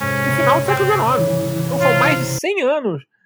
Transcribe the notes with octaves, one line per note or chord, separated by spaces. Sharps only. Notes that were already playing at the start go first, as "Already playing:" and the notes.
Already playing: F2 G#2 C3 C#4
C#3
C4
C#3
E3
E3
E3
E3
C#3
C3 F4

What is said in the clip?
no final do século XIX. Então são mais de 100 anos